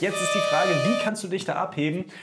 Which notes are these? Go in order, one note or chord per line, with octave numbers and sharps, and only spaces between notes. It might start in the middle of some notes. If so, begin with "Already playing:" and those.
D5 D#5